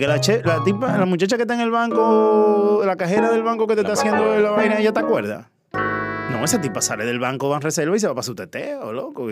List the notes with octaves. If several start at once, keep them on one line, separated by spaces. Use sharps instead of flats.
C3 G#4 D#5
A#2 D3 G#5 C#6 D#6
C#3 F3 G#3 C4
A3 E4 B4 D5 D6
A3 D#4 F4 A#4 G#5
A#4 C#5 G#5
G#4 D5 F#5 A5
A#3 A4 C5 E5 A5
D#4 C#5
G#1 A3 E4 F#4